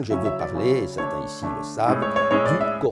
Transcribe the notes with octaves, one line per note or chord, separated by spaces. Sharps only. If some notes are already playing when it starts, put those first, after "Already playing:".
C#3 F#3 C#4 E4 E5
E5
D5
C#3 F#3 C#4 E4
D3 A3 D4 C#5
D3 A3 D4
A2 G#3 C#4 E4
C#5
C#5
A2 G#3 C#4 E4 C#5
D5
E5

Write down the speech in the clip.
Euh, Je veux parler, et certains ici le savent, du,